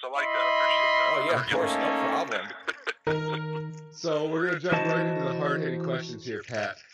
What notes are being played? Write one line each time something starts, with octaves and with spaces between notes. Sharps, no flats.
E4 D#5 E5 B5 C6
A3 A#3 C#4 D#4 A4
D#3 A#4
E3 E4 F#4 C5 D#5 A5